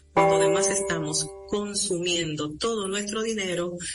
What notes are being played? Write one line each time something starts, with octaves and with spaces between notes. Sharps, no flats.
G4 D5 G5 B5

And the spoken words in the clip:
cuando además estamos consumiendo todo nuestro dinero